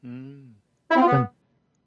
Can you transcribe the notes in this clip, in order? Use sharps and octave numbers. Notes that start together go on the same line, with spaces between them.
E4
C4
F4
B3